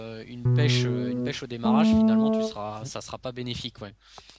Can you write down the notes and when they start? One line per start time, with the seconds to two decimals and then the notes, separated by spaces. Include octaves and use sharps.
0.45 B2
1.65 A3